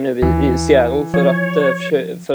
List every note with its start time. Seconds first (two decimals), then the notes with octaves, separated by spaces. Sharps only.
0.22 D#2 E3
1.14 F3 C#5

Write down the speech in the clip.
nu i, i Seattle för att, eh, för